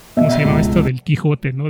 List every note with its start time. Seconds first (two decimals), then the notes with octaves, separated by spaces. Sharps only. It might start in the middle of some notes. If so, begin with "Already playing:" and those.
0.17 B2 E5
0.45 C#2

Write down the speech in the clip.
¿cómo se llamaba esto? Del Quijote, ¿no?